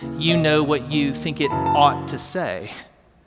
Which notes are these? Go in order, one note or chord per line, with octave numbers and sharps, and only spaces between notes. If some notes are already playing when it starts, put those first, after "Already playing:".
Already playing: D#2 C#3 E3
E2 B2 D#5
D#2 D#3
B5
F#2 C#3 E3 A5
A5
A5